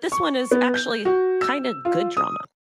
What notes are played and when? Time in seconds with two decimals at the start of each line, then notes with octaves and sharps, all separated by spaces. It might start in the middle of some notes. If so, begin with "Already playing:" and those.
0.12 C#6
0.51 B3
0.74 G6
1.05 F#4
1.41 E6
1.85 F4
2.17 D#6